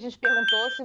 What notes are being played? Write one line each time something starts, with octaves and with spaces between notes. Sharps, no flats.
G6
G7